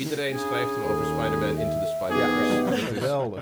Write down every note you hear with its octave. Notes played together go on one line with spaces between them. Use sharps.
C#3 D4 G#4 G#5
D#2 A4
E5
B3 D#4 G4 G#4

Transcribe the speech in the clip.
Iedereen schrijft hem over Spider-Man Into the Spider-Verse. Ja, ja, ja. Dat is Geweldig.